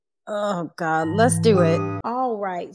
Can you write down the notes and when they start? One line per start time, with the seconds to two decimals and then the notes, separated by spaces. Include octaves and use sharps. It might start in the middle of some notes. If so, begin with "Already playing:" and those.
0.99 G#2 E3 A5 A#6
1.55 G2 G4 D#6